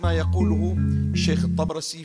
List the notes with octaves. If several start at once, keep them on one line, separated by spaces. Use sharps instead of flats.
F2
G#3
C#3
F3